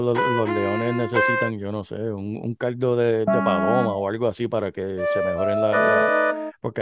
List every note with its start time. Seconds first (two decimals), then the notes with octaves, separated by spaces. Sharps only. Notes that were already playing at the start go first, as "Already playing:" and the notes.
0.15 B4
0.46 F4
1.14 C5
3.27 G3 C#4 E5
5.00 D5
5.38 E5
5.72 A3 B4 D5 D#5
6.11 D#4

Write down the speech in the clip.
los, leones necesitan, yo no sé, un, un caldo de, de, paloma o algo así para que se mejoren la, la... Porque